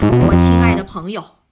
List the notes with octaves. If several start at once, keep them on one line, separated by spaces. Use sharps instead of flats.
G#2
B2
E2
F2